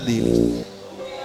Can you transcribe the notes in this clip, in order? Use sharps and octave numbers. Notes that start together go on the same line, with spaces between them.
A#1